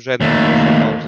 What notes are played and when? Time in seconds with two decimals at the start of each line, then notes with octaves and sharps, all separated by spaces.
0.21 D#2 A3